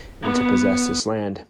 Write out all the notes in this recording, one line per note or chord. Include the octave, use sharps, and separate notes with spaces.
B3